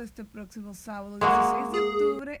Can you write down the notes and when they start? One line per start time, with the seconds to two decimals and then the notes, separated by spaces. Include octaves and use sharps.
1.21 G#3 A#3 F#4
1.74 G#4